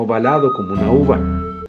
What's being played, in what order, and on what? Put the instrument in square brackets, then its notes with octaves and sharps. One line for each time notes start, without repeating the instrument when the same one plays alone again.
[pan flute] D#6
[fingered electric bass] D#1 F#3 C4 [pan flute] E5
[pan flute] A4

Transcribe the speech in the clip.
ovalado como una uva.